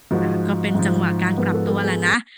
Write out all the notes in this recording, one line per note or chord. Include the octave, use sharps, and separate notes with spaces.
G#2 F3 F#4
G#2 F3
G#2 F3 B3
A4
A4
G#4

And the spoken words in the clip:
อ่าก็เป็นจังหวะการปรับตัวแหละนะ